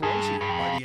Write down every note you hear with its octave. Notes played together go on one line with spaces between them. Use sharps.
G2 G#4 G#5
G2
F2 G5
F5